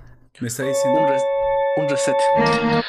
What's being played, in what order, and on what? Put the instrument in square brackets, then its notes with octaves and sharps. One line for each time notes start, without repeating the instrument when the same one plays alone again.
[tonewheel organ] C#5 A5
[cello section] D#3 A#3